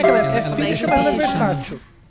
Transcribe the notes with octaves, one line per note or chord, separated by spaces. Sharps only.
E4 G4 E5 F5
F5 G#5
C#4 G5